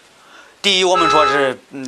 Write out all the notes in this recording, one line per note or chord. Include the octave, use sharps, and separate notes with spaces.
G#4 E6